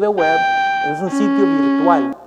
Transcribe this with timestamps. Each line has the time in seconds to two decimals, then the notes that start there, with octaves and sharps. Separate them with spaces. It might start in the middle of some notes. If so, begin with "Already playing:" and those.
0.20 G5
1.10 C#4